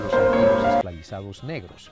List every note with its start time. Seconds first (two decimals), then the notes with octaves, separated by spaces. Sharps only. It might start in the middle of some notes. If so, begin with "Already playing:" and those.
Already playing: G2 C5 C#5
0.13 A#3 C5
0.33 C#5
0.43 G2
0.64 F5